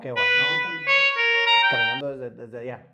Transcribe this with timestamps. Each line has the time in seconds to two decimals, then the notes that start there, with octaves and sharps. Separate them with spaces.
0.17 B4
0.87 C#5
1.18 A#4
1.47 A#5
1.63 G5